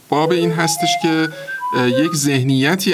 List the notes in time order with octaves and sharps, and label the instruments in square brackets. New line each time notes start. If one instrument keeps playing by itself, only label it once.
[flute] B4
A4
G#5
F5
G#5
F#6
C#5
G6
B5
C5
D#6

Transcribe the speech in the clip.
باب این هستش که یک ذهنیتی